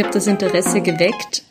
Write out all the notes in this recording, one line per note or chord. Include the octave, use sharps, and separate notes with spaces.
C4 C#4 F4 G#4 A4 B4
G#4 E5 G5
F4 G#4
F3 A#3 B3 C#4 F4 F#4
F#5 C7
G#5 C6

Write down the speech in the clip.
habe das Interesse geweckt.